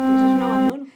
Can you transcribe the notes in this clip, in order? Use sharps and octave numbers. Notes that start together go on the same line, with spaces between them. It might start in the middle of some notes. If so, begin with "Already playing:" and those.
Already playing: C4
C4